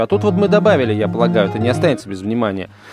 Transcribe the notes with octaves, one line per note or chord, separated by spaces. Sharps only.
G#2 D#4
F3
F3
G#2
G#2
F3
F3 D#4
G#2 F4
G#4
G#2 F4
D#3 D#4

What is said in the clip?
А тут вот мы добавили, я полагаю, это не останется без внимания